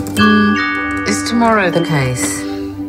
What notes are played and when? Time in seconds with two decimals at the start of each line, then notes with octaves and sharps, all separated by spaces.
0.17 C#6 D6 F#6 G#6 E7 G7
0.55 D#6 F#6 A#6 C#7 F7
1.73 G7